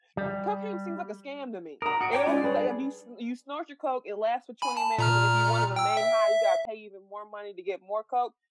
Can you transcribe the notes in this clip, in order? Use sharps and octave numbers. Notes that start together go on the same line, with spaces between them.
G3
F#4 A#4 A#5 D#6
F#4 D#6 C#7 D7
C#5 G5 G#5 D6
G#3 C#4 F4 D5
G3 D4 G#4 B4
G#5 B5
A5
A#2 A#5 F6
G5 E6
E5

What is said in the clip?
Cocaine seems like a scam to me. It only like you you snort your coke, it lasts for 20 minutes, and if you want to remain high, you gotta pay even more money to get more coke.